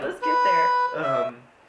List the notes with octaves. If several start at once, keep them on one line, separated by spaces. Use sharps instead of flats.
B4
E5